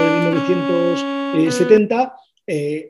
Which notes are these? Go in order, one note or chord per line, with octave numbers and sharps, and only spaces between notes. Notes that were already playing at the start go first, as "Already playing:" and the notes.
Already playing: D4
C#4
B3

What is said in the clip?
de 1970,